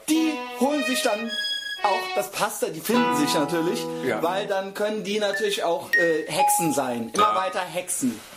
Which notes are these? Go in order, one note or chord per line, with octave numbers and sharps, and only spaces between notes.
B3
D#5
G#6
F#4
E3 B3 B4
A6
A#6
G#5
D#6